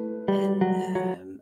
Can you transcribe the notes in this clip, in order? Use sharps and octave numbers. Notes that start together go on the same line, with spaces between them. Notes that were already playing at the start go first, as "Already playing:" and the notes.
Already playing: A3 E4 B4
G3
F#3
F#3